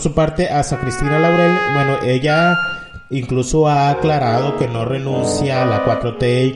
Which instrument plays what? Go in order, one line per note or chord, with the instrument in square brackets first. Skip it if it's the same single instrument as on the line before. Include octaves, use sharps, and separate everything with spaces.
[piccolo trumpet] F#4
G#4
F6
[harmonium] D#2 F#4 A#4 C5
A#3 D#4 G#4 E5
E3
G2 D3 G#3 B3 D4 D#4
C4 B4 D5 D#5
G#4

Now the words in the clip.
su parte, a Cristina Laurel, bueno, ella incluso ha aclarado que no renuncia a la 4T y